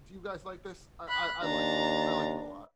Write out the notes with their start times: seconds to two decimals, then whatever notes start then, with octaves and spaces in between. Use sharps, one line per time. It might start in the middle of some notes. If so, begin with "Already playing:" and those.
1.08 B5 F#6
1.42 D#2 D4 A#5 A6